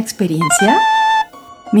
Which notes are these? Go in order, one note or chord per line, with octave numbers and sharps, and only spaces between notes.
C6
F5
G5
A5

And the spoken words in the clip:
experiencia? Me